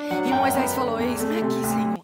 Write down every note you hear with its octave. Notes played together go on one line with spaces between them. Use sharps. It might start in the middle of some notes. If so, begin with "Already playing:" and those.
Already playing: D4
F#3 F#5
F#5
F#2 G5
B3
D3
E2
A3
C3
D2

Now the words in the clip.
e Moisés falou: Eis-me aqui, Senhor.